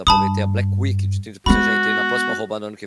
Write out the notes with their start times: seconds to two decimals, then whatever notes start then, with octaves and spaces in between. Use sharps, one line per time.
0.07 G2 A5 B5 D#6
1.46 G#3 B3 F#4 B5